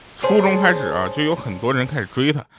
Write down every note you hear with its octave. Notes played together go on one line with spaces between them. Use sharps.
C#3 D4 G#4 C5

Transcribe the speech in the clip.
初中开始啊，就有很多人开始追她，